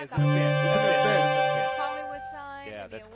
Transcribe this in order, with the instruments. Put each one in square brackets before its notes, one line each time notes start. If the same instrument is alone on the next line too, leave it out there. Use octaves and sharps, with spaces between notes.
[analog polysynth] D3 [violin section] C5 D5 [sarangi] G5